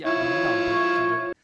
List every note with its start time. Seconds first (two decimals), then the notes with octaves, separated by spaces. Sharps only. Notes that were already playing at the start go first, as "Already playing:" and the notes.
0.06 F3 E4 F4 C#5